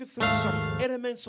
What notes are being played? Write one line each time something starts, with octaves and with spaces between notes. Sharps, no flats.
D#2 G#2 F3 A3 F5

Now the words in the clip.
you through some elements